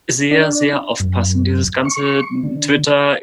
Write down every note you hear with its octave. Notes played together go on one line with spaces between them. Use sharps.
D4
F#2
C#6
D3